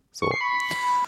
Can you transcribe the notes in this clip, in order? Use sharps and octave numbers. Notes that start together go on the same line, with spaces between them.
C#6
C7
B5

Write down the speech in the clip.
So.